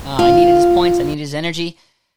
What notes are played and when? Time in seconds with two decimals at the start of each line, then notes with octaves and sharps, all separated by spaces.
0.19 F4